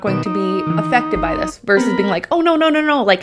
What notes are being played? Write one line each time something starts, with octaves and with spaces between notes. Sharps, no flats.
B2 D#3 D7 E7
D#4
D#3 E3
G1 C6
B3 C4 A#4 B5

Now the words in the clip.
going to be affected by this versus being like, oh, no, no, no, no, like